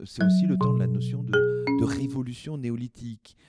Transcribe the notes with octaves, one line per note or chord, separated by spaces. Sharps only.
F#3
B2
G#4
C#4